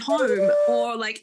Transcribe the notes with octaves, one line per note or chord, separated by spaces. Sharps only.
E5
C5
B4
D5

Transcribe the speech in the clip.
home or like